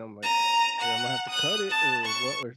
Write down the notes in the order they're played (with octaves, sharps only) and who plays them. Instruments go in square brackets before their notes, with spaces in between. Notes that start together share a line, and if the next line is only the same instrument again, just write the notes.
[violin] A#5 D#7
F#5
D#6 F#6
A5
C#6